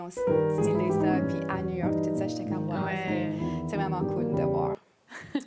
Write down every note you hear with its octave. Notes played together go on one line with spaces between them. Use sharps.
B4
G2 D#3 A#4
G#2 E3 G#4
E4
G#2 E3 G4
D#4
C#4
G2 E3
E2 B2
G2 E3 D#4
A#2
G#2 D#3
G2 E3
G#2 D#3 D#4
E2 D#3 E4
E2 D#3
G2 D#3 G4
A#3
E2 C#3 E3 G3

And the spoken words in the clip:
ont stylé ça, puis à New York, tout ça, j'étais comme, wow, c'est vraiment cool de voir.